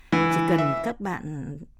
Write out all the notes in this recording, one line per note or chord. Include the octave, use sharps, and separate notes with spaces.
E3
E5